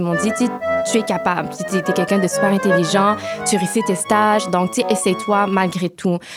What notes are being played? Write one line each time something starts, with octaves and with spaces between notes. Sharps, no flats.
F2 D5
E5
D3 G3 B3
F2 E5
D3 G3 B3
F2
D3 G3 B3
F2 D#5
D5
D3 G3 B3 C#5
D5
G2 D#5
D#3 G#3 C#5
G2 C5
C#5
D#3 G#3 D5
C#5
G2 D#5
E5
D#3 G#3
F#5
G2 G#5
D#3 G#3 B5
A2 C#6
F#3 B3
A2
F#3 B3
A2 C#6
F#3 B3
A2